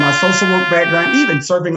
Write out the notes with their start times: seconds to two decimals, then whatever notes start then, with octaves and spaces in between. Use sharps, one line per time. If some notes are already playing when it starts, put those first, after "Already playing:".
Already playing: F4
0.80 G4